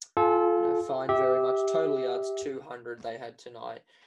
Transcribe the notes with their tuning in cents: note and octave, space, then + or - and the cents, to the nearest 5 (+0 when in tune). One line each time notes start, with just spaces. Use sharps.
F4 +0 A4 -25 G#5 +0
G4 +0 E5 -25